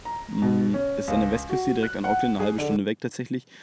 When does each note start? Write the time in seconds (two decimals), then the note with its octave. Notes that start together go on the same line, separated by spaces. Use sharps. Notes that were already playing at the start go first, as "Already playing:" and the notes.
0.05 A#5
0.42 B2
0.74 C#4
1.08 C#2
1.49 F#4
1.83 F#6
2.04 F#5
2.40 G#4
2.58 D3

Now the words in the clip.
Mm, Ist an der Westküste direkt an Auckland, eine halbe Stunde weg tatsächlich.